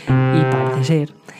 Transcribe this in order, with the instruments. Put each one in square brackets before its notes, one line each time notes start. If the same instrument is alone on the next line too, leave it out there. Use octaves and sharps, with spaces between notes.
[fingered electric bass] C3